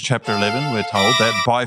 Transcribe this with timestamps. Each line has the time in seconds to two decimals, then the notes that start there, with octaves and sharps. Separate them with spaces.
0.24 A4 F5
0.94 E5 B5 D6 A#6 D7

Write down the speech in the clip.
chapter 11, we're told that by